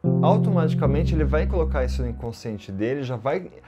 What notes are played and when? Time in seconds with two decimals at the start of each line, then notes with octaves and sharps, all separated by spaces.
0.04 C3 F3
0.85 C2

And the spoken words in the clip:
automaticamente ele vai colocar isso no inconsciente dele, já vai